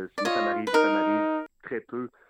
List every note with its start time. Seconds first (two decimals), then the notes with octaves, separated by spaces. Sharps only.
0.18 D5
0.25 F4 C#5 D#5
0.67 B4
0.74 D#4 A#4